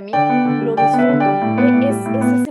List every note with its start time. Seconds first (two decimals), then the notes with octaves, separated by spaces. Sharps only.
0.13 D3 D5 G5
0.29 B3
0.45 D3
0.61 G3
0.77 D3 D5 G5
0.93 B3
0.99 B4 E5
1.09 D3
1.20 D5 G5
1.25 G3
1.41 A2
1.58 B3
1.73 A2
1.89 G3
2.06 A2
2.21 B3